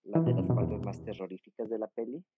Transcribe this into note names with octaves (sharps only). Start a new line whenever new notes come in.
E3
B2
F#2
B2
E2